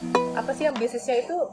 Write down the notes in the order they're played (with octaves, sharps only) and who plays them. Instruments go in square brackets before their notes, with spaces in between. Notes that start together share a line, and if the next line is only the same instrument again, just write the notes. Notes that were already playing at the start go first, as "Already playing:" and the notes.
Already playing: [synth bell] F3 B3 E4
[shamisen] B4